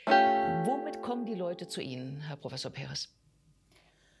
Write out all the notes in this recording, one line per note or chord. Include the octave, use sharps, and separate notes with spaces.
A3 C#4 F4 G4